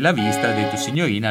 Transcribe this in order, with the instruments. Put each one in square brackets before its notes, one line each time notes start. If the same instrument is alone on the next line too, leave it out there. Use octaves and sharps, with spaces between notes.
[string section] C#4 G#4 [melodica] F#5